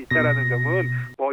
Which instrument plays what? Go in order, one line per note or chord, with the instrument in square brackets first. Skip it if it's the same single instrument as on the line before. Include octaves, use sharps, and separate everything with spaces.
[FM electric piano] B2 A#6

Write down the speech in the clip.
있다라는 점은 뭐